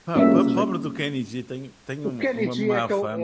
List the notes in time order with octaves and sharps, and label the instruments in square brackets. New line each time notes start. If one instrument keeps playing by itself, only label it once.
[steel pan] G3 A#3 C#4 E5